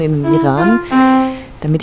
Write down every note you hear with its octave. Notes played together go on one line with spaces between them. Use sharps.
E4
F4
C4